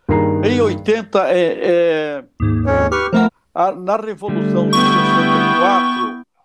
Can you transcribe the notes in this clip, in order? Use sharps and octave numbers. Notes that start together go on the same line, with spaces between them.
G2 D#3 A#3 G#4 A#5 C7
D#2 G#2
F2 C#4 C#5
G4 B4 C#6 F6
F3 A3 B3 A#4
D3 G3 A3
B3 E4 G5 C#6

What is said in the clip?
Em 80, é, é, é, a, na Revolução de 64,